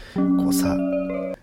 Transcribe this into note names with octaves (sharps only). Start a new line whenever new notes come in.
F#3 C#4
D5
E5
D5
B4
C#5